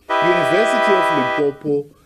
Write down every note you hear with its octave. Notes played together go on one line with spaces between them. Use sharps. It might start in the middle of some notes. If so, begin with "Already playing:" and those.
E4 G4 B4 D#5 E5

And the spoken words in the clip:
University of Limpopo,